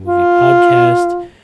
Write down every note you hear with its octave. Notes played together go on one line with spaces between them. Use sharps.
F4